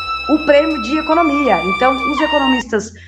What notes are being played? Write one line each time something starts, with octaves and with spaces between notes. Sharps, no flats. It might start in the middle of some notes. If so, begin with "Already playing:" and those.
Already playing: E6
E6
D6
D6
A#5